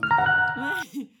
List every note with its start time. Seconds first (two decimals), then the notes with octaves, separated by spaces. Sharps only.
0.03 F6
0.11 A#5
0.18 F#5
0.26 F#6